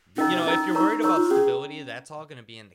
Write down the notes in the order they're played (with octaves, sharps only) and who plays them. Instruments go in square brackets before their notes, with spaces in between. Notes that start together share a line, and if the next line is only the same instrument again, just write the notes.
[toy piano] C#4 A#4 D#5 A#5 [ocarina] D#4
[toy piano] C#4 A#4 D#5 A#5
A#4 C#5 A#5 C#6
[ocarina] D#4 [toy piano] A#4 C#5 A#5 C#6
[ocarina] F4
[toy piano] C#4 [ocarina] G#4